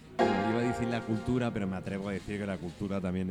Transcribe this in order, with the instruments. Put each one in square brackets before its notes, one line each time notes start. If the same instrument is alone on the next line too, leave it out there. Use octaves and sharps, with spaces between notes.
[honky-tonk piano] A#3 C4 F4 G4 G5 G#5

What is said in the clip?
bueno, iba a decir la cultura, pero me atrevo a decir que la cultura también